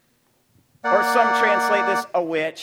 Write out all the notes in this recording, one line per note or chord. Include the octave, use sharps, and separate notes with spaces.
A#3 D5 F#5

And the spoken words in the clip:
or some translate this a witch.